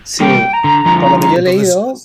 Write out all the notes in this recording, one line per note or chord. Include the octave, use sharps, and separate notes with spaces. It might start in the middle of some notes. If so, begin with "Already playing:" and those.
G3 A#3 G5
A#5
D3
D3 F3